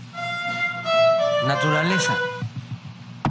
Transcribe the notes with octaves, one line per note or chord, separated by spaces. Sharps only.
F5
E5
D5
C5
B4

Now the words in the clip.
naturaleza